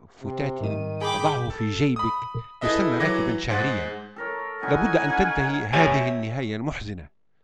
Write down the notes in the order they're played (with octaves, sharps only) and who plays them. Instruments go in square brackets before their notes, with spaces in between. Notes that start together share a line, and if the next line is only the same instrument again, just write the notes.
[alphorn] C3
[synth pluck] G#2 G3 D#7 [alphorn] D#3
[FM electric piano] G#4 [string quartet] G5 B5 D6
[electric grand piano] A4
B5 D#6
E4 G#4 A4 B4 D#5 E5
E3 F#3 D6 A#6
G#2 G#3 C5 F#5 A6
[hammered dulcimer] A4 A#4 C#5
[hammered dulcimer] C#4 D#4 E4 [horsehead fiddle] F#5 G#5
[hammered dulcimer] C#4 D#4
[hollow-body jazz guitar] G4 C#5 E5 G#5